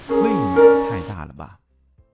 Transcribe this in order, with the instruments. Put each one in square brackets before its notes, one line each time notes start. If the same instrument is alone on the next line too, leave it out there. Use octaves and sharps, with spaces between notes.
[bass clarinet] C#4 [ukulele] G#4 A#4
[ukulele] D#4 A#4 D5